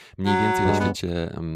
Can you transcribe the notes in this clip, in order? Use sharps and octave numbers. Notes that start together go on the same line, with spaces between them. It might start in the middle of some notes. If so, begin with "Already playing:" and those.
F#3
G2 G#3
B3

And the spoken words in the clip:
mniej więcej na świecie